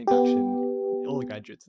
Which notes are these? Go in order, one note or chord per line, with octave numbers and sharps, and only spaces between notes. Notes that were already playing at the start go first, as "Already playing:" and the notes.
B3 G4